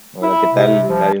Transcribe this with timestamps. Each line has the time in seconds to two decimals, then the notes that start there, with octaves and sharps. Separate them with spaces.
0.23 E4
0.52 C3
0.89 F3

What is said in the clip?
Hola, ¿qué tal, David?